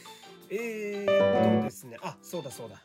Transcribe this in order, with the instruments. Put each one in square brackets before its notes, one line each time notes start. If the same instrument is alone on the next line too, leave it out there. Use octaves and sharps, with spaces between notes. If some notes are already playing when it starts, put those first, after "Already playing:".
[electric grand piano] D5 [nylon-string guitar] D#5
[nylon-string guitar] G2 B4
A2 F#3 B3